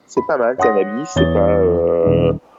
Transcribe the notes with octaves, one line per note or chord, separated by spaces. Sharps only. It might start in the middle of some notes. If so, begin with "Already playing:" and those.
B5
C#5 F#5 C6 D#6 A#6
E2 C#5 A6 G7
D#1 D#4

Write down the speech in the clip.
c'est pas mal Cannabis. C'est pas euh,